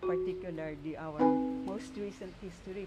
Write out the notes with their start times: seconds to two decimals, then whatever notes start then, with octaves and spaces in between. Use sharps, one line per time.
0.03 F#4
1.19 C4 D#4 B4 G#5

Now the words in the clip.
Particularly our most recent history.